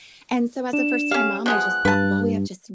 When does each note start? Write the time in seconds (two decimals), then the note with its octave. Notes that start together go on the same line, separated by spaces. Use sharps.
0.73 D4 E7
1.11 C#4 G4 F5
1.46 F3 G#3 B3 F#6
1.85 G2 B4 F5 A5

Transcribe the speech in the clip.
And so, as a first time mom, I just thought, well, we have just a